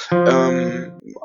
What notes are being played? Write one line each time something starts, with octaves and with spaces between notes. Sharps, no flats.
F3